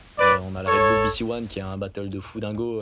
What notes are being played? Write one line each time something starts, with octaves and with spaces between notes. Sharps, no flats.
B4 D5
A4 C#5